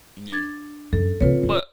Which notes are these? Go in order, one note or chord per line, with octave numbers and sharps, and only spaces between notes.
D4 G#6 A6
F#2 A4
C#3 C4 F4 B4 C#5
F#2